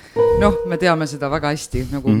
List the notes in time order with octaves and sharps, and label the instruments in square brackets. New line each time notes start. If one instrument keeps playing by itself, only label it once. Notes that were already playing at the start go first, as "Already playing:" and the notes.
[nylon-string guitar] A#4 B4